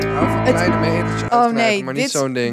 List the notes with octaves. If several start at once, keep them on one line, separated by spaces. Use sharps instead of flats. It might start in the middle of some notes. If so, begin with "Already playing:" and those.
Already playing: A1 G4
A2
A2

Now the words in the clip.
Ik hou van Het- kleine metertjes oh nee, maar dit, niet zo'n ding.